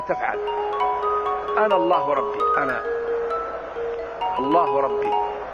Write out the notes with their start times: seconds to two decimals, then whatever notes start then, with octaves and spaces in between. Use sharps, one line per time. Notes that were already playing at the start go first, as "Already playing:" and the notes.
Already playing: D#5 B5
0.12 F#5
0.34 G#4
0.47 A#5
0.57 G#4 G#5
0.73 C#6
0.80 F#5 B5
1.02 G#4 D#6
1.26 F#5 C#6
1.48 G#4 C#6
1.71 C#5 A#5
1.93 F#5 B5
2.16 G#4 C#6
2.39 A#4 D#6
2.54 F#6
2.62 E5
2.69 G#6
2.85 A#4
3.08 A#4
3.30 E5 E6
3.53 E5
3.76 A#4
3.99 E5
4.21 F#5 A#5
4.37 B5
4.44 G#4
4.52 B5
4.67 G#4 G#5
4.90 G#4
5.05 G#5
5.12 F#5 A#5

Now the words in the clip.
تفعل. أنا الله ربي أنا الله ربي.